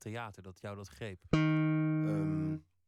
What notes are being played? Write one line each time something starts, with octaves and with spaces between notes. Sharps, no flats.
D#3